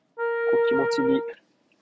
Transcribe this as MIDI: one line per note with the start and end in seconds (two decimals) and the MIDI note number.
0.19 1.30 70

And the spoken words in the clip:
こう気持ちに